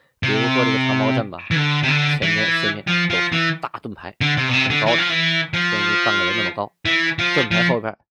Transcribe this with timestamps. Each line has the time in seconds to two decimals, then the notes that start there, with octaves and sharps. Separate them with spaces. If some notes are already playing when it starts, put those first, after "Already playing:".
0.23 C3
1.51 E3
1.56 D3
1.83 C3
1.89 D3
2.22 E3
2.88 F3
3.10 F3
3.32 E3
4.21 D3
4.37 C3
4.49 B2
4.53 C3
4.70 D3
4.87 E3
4.98 F3
5.09 E3
5.53 F3
6.86 E3
7.19 F3
7.51 F3